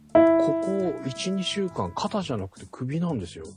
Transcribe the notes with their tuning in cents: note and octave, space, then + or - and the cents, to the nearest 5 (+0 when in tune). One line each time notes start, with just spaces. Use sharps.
E4 +0